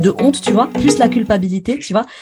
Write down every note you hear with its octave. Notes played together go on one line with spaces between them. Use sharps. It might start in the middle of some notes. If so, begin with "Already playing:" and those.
Already playing: G2
F#3
B1 G#4 A#4
B1
G#4 A#4
B1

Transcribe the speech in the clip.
de honte, tu vois, plus la culpabilité, tu vois.